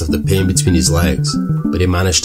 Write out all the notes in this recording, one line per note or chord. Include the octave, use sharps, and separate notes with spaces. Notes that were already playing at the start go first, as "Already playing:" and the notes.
A3 D4
D3
F#3 C4
D3
F#3 C4
D3
F#3 C4
D3
F#3 C4
D#3
A3 D4